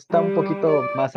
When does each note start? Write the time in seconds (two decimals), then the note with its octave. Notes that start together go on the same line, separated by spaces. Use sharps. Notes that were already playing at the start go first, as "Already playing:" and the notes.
0.11 G3
0.69 D5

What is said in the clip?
está un poquito más